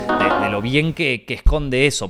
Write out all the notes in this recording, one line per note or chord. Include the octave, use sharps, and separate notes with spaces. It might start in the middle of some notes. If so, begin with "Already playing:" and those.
Already playing: B2 G#3
D#4 F#4
D#4 F#4
C#4 F4